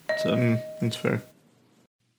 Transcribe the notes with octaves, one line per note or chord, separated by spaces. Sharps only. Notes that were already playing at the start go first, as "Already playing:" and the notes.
D#5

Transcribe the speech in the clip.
So Mm, that's fair.